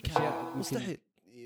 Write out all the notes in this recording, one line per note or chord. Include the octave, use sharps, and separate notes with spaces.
E3